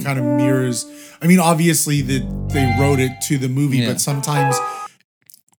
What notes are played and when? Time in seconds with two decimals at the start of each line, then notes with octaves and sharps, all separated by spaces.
0.18 D4
1.94 G1
2.52 F5 G5 C7
4.11 A3
4.35 A3 B4 E5 G#5
4.51 G4 D#6